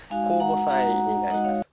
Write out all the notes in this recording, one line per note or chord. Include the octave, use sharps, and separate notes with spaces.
G#3 D#4 F#4 F5 G#5
F#5 A#5
G#3 D#4 F#4 F#5 A#5
G#3 D#4 F#4 D#5 F#5
C#5 F5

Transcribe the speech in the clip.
公募債になります。